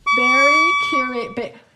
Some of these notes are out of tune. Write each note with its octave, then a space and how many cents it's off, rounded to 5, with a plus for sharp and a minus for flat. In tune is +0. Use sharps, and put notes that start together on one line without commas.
D6 -45